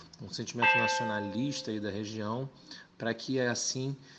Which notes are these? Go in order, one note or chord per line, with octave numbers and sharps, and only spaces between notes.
C5 A5